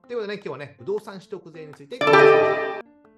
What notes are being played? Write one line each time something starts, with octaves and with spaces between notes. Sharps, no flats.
D5
A4
G4
D#5